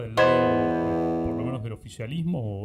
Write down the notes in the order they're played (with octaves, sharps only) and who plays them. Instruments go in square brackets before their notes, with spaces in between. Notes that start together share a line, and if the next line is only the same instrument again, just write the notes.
[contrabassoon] E2 [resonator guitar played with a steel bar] B3 [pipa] C5 [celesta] D#5 G#6 E7